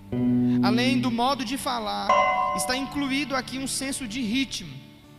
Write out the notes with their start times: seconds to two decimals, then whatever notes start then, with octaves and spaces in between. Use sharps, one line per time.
0.12 B2
2.09 D5 F#5 B5 C6